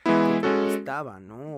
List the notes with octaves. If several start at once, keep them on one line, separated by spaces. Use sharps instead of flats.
E3 G#3 B3 E4
G#3 C#4 F#4 A4